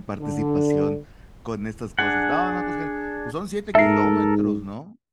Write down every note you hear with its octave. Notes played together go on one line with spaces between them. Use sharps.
D3
D4 G#4 F#5
G#2 A4 A#4 E5 C7